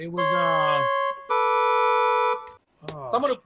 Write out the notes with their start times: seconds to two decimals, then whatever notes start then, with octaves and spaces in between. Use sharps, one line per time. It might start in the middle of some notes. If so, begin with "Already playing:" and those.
0.18 C#5 C6
1.30 A4 B4 D6